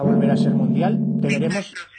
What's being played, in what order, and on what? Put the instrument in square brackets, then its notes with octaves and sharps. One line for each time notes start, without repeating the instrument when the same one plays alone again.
[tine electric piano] D3 F#3 G3 A3 A#3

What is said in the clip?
a volver a ser mundial. Te veremos,